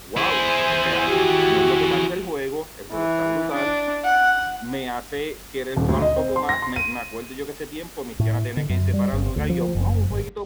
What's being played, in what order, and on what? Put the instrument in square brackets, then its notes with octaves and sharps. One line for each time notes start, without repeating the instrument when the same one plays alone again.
[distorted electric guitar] E4 G#4 [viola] C5 G#5
[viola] F#4 [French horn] G4
[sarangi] E3
D4
F#5
[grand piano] D#1
D2
D#5
C4
C6
A#6
C6
D#7
[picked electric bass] A2
D3
F#2
G3
G1
D2
F3
F#1
G#1